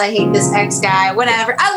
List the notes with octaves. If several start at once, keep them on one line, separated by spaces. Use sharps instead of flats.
C#3 F3 F#3 G#3 A#3 F4
A#2
C3
C3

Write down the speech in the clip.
i hate this ex guy whatever i